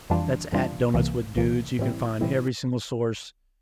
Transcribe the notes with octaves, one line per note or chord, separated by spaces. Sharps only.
F2 E3 G3 D4 F4
F2 E3 G3 D4 F4
C2 C3 E3 A#3
C2 C3 E3 A#3
A2 E3 G3 C4 E4
A2 E3 G3 C4 E4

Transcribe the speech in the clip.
That's at Donuts with Dudes. You can find every single source